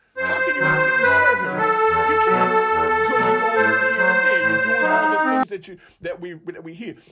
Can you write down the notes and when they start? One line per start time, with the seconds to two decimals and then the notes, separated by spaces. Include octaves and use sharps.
0.17 F#2 C5
0.60 D#3 F#3 C5
1.03 F#2 B4
1.44 D#3 F#3
1.58 A4
1.87 E2
2.29 B2 F#3
2.71 E2
3.14 B2 F#3
3.56 A2 C5
3.98 F#3 C5
4.41 A2 C5
4.82 F#3 D#4
5.24 C4